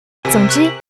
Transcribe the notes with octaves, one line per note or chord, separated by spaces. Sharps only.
C3 A#4 C5 G#5
C#6 F#6 B6
F#7